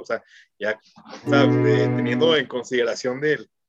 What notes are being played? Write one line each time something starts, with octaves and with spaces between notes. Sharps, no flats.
B2 D4 F#4 A4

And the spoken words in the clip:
o sea, ya, ¿sabes? Eh, teniendo en consideración del,